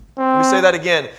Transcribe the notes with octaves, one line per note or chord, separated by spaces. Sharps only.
C4